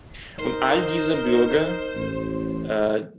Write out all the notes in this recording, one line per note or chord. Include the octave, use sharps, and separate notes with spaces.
D#4 A#4 C5
A1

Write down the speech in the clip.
Und all diese Bürger äh,